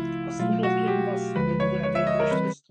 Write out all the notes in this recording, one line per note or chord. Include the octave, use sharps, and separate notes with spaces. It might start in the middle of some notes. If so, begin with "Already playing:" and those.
Already playing: C#2 C#3 F3 A3 E4 F4
B2 F#3 A3 F4
F#4
G4
D2 D3 F3 G#3 B4
C#5
C#5
E5
D#5
A#4
E3 G3 C4 B4